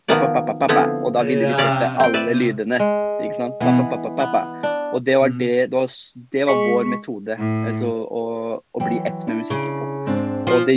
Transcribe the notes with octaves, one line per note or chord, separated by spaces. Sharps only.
D#3 F3 A#3 B3 F#4 D5
D3 F3 B3 C4 E4
C#4 D5 F5
C4 G5
B4 D5 E5
G#3
E3 B3
B3
D4
G#3 C#6 B6
A2
E3 F#3 G5
D4 E4
C#3
G#2 C4 D4
A#2 F3